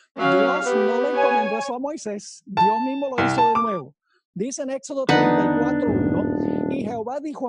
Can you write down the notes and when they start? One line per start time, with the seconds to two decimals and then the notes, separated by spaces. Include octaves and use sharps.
0.19 F#3 C#4 F5
0.66 B3 G4
1.14 C#5 G#5
2.57 A5
3.18 C2
3.38 A5
3.55 D6
5.09 F2 D3 D#3 B3 D4 D#4 B4 F#5
5.86 D#1 C2 F#2 A2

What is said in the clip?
Dios no le encomendó eso a Moisés, Dios mismo lo hizo de nuevo. Dice en Éxodo 34.1, y Jehová dijo